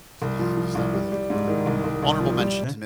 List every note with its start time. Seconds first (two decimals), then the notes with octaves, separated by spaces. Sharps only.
0.22 C2
0.39 F3
0.57 F3
0.75 C2
0.94 G3
1.12 G3
1.30 G#2
1.48 D#3
1.66 C2
1.84 C2
2.03 C2
2.21 F3
2.39 G3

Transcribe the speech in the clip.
I, I stand by the other comment I made. Honorable mention to Yeah.